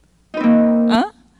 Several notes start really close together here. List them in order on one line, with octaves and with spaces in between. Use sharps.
D#4 B4 C4 A#3